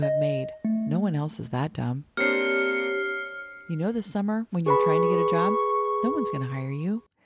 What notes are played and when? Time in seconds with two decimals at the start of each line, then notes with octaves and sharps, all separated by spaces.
0.02 D#5
0.65 A3
2.17 A#3 C4 D4 G4 C#5 F6 C7 C#7
4.66 G#4 B4 B5 C#6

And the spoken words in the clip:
have made no one else is that dumb. You know, this summer when you're trying to get a job, no one's going to hire you